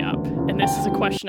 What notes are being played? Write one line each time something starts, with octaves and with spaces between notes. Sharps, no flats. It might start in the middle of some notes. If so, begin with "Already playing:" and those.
Already playing: D2 C#3 E3
E1
D2 C#3 E3
D2 G5
C#3 E3 G3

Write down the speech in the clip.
up. And this is a question